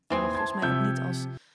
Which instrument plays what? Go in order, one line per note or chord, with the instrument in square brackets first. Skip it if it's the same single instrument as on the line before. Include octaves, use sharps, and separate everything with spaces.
[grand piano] D#2 [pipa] E3 C4 G#4
[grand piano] A5 C6 G#6
[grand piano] C3 F3 G6 [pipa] E5